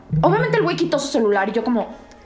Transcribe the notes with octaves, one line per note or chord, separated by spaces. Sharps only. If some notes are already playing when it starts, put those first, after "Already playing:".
D#3 E3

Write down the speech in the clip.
Obviamente el güey quitó su celular y yo como,